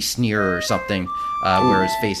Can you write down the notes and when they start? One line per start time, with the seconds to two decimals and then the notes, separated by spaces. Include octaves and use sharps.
0.36 D#5
0.68 C5
1.05 D6
1.49 A5
1.80 E5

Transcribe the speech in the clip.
sneer or something uh, where his face